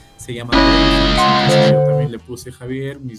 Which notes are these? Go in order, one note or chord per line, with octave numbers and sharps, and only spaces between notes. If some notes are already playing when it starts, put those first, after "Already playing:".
F#1 C#2 C#4 E4 C#5 D#5
F#5 C6
D3 C5